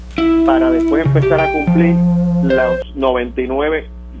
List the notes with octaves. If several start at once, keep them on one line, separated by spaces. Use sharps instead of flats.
E4
C#3
G4
G5
F3
C5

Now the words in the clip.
para después empezar a cumplir los 99